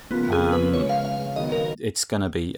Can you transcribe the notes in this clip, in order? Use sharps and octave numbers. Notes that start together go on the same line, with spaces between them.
C#3 F3 A#3 B3 F4
G#4
B4
C#3 G#3 C#4 C#5
F5
F5
D#3 F#3 B3 D#5
A#4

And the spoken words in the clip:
um, it's going to be.